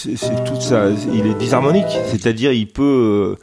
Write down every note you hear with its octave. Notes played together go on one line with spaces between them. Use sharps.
B2 G3 D#5
G2 F#3 A3
G2 D#3 G3 B4
B4
A4
G4
A2 E3 G3 E5
E5
D#5
B4
A2 G3 C5